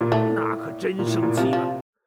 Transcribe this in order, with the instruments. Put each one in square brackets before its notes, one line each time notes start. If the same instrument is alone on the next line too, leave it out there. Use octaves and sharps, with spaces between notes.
[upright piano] A#2
[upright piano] A2 [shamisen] A3
[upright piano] A2
A#2
A2
A#2
[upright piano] C3 [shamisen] F3
[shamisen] F3